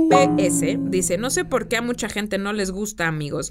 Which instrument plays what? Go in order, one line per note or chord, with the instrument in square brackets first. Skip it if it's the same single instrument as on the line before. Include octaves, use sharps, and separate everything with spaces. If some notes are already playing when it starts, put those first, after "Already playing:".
[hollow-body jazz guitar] A#2 E3 F3 [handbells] G#4 F#5 C#6